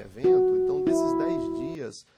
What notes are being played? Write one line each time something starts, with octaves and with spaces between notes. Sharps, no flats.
F#4
E4